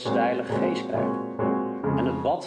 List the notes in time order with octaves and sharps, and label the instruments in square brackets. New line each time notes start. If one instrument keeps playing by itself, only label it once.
[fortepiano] A#2 G#3 C4 F#4 C#5
A#2 G#3 C4 F#4 C#5
A#2 G#3 C4 F#4 C#5
A#2 G#3 C4 F#4 C#5
F2 C#3 G#3